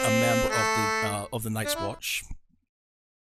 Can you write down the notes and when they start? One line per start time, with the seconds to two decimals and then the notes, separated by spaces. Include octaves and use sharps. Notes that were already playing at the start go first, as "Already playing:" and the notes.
Already playing: C4
0.50 A3
1.65 D4
1.75 E4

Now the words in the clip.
a member of the uh, of the Night's Watch.